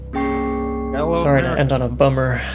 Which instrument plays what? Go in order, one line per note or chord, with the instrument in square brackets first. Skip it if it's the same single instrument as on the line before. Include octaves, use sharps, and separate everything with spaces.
[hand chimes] A#3 C#4 G#4 G5 C#6 C7